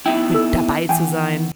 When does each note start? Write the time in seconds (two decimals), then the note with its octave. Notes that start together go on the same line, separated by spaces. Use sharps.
0.06 B3 D#4 E4 G5
0.34 A4 E6
0.89 E2 G5 G#5